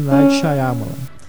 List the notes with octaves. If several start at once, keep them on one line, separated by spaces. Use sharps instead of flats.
C#4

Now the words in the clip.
Night Shyamalan.